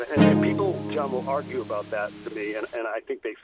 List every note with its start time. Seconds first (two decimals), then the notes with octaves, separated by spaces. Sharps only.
0.16 G#2 D3 F3 G#3 D#4